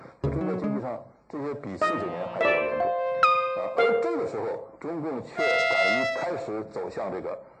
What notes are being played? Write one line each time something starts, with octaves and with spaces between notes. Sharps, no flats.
D2 C#3
F#3
G#3
A#2 F3 D#5
C5 D5 E5
F5
D#6
A#4 F5
E5 F5